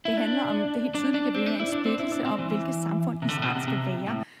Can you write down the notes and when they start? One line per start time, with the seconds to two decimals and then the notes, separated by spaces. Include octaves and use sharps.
0.05 E4
0.17 D4
0.95 D4
1.14 D4
1.34 C4
1.46 D4
1.60 E4
1.72 D4
1.86 C4
1.99 E4
2.12 D4
2.25 C4
2.38 E3
2.51 E3
3.22 C3
3.29 D3
3.37 A2
3.42 B2
3.55 C3
3.68 C3
4.07 A2